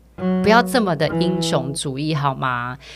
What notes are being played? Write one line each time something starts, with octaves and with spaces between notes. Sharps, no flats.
F#3
E3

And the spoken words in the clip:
不要这么的英雄主义好吗？